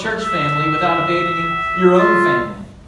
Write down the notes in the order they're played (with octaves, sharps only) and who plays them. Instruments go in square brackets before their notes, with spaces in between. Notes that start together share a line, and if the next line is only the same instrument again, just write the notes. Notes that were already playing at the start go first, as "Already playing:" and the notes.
[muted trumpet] E5
[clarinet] F4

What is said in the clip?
church family without abandoning your own family.